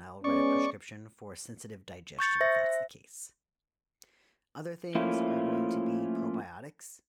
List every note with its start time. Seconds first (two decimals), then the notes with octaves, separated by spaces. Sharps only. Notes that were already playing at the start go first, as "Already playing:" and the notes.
0.24 G#3 B3 C#4 D5 C#6
2.19 C#6 G6 A6 C#7
2.41 C5 E5 A#6
4.95 F3 A3 A#3 C#4 E4 F4